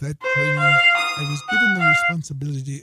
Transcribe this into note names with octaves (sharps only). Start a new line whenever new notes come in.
C5
F5
D#6
F#5
F5